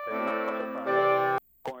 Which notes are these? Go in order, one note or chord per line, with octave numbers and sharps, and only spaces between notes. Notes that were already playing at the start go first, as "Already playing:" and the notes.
Already playing: D5
A2 A3 C4
C3 E3 C4 D5